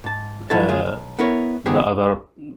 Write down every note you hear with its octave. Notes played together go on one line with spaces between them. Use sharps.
G#2 A5
F3 F#3 E4 F#4 A4 A5
D2 F4 G#4
B1
B3 E4 A#4 C#5
C#2 D#3 B3 C4 G4 G#4